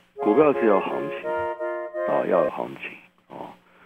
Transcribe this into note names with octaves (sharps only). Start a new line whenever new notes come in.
G#4 C#5 F5 C6
F4 G#4 C#5
F4 G#4 C#5
F4 A#4 D#5
F4 A#4 D#5
F4 C5 D#5
F4 C5 D#5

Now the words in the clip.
股票是要行情啊，要有行情啊，